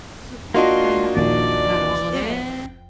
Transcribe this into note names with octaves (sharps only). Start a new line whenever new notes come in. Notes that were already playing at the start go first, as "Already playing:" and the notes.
A#3 D4 F4 F#4 D#5 C6
A#1 D#2 D5